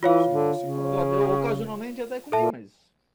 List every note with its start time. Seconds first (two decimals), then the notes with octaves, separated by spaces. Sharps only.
0.03 E3 F4 C#5 F5
0.31 D3
0.60 C#3
2.32 A#2 A4 E5 A5